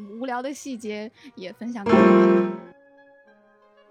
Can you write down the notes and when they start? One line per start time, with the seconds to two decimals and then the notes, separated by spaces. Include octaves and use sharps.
1.86 A#3
1.89 A3
1.92 G3
1.95 C4
1.99 F3